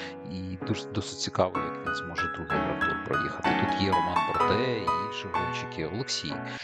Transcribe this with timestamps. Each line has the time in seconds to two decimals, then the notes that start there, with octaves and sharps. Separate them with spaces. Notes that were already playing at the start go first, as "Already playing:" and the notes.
Already playing: F#2 E3 B3
0.60 C#3 G#3 B3
1.55 C#3 G#3 B3 C#6 E6
1.87 D#6 F#6
2.18 E6 G#6
2.50 E2 D#3 F#3 A3 C#4 E6 G#6
2.81 E6 G#6
3.13 D#6 F#6
3.44 E2 D#3 F#3 A3 C#4 F#5 A5
3.68 G#5
3.92 G#5 B5
4.16 A5 C#6
4.34 E6
4.39 B2 G#3 B3 B5 D#6
4.87 B5 D#6
5.34 B2 G#3 B3 A5 C#6
6.30 B2 A3 C#4